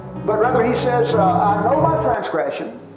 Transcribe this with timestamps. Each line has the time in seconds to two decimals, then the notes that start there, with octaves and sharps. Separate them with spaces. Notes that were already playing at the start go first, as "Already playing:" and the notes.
Already playing: C2 B2 F#3
0.16 D#4
0.47 D#2 C#3 F#3 C#4
0.79 D4
1.10 A1 G#2 F3 E4
1.41 D#4
1.73 F1 D#2 D3 C#4
1.97 D#4